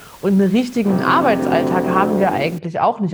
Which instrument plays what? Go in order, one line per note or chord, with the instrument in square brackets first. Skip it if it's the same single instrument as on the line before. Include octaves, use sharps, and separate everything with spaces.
[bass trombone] F#1 [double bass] F2 C3
[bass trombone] D2
G1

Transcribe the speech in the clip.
Und einen richtigen Arbeitsalltag haben wir eigentlich auch nicht.